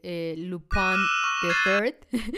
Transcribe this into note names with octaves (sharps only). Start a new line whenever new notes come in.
D6 F#6 A#6 D#7
D6 E6 F6 E7
C#6 F6
F6 F#6 G#6 A6 C7 D#7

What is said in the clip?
eh, Lupin III,